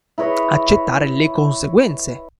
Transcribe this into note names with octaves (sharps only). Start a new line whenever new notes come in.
E4 B4 C#5 D#5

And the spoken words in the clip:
accettare le conseguenze